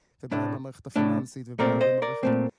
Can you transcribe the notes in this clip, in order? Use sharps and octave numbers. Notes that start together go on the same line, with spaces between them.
A2 A3 D4
A2 A3 D4
A#2 A3 C4 A#4 D5
C5 D#5
A#4 D5
A#2 A3 C4